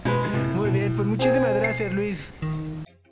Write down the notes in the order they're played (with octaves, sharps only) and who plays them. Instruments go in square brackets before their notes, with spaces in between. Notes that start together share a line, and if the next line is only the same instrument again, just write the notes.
[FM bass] B2 [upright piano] G#3 B4
[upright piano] A2 [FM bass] C3
[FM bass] B2
[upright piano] C4 G#4
C7
[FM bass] D#3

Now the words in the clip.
Muy bien, pues muchísimas gracias Luis.